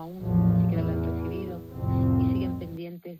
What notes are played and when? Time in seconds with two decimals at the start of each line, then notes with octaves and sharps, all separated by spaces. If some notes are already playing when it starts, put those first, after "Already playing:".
0.20 A1 E2 G2 F3 F#3
0.74 E2 E3
1.72 C2 F2 A2 C4